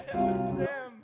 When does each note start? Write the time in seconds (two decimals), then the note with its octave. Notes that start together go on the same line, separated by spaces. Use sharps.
0.14 C2 C3 F#3 F4
0.50 C#3 F#3